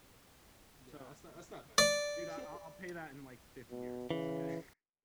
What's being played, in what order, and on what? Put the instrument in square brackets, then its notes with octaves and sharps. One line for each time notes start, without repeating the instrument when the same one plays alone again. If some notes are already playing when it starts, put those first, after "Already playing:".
[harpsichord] D5
[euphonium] B2
[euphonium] C#3 [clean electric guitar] E3